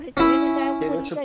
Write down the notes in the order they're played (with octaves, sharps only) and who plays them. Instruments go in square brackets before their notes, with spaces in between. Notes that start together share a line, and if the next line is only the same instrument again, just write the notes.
[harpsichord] C#4 E4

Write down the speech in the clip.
Retileta já é o Coringa